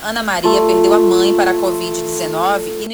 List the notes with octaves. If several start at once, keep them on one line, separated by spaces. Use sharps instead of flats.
A3 F4